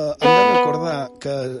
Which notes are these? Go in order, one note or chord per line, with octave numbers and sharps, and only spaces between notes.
B3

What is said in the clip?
hem de recordar que,